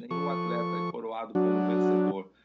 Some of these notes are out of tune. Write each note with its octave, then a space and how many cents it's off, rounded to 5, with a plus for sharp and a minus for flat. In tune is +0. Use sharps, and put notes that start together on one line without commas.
F3 +0 A4 +0 C#6 +0
F#3 +0 D4 +0 F#4 -10